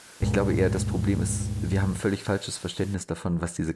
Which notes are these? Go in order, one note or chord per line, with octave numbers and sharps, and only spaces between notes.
C#2 G2 A#2 G#3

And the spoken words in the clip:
Ich glaube eher, das Problem ist, wir haben ein völlig falsches Verständnis davon, was diese